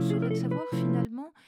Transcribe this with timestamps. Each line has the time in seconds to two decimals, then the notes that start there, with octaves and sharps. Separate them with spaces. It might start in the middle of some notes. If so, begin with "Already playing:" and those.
Already playing: C3 F3 A3 C#4 E4
0.10 G#4
0.22 A#4
0.31 A4
0.51 B4
0.72 C3 F3 A3 C#4 E4